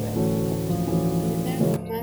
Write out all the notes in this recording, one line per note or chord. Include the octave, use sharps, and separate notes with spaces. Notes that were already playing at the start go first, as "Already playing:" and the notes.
E3 A3 C#4 F#4
E3 A3 C#4 F#4
C#3 E3 G#3 C#4 F#4